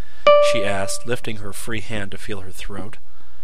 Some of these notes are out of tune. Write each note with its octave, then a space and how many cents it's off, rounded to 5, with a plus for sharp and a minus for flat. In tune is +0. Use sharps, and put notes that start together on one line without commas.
D5 -5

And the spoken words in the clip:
she asked, lifting her free hand to feel her throat.